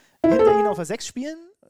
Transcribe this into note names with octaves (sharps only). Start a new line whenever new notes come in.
E4
C5
A4
G#4